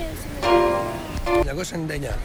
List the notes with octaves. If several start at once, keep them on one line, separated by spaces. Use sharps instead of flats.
G3 A#3 F4
D4 F4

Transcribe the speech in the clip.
999.